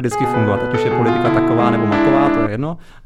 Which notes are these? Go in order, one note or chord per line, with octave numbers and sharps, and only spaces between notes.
G#4
B2
B4
B2 B4
A4
B2 G#4
F4
D3 E4
G#3
D4 E4
D4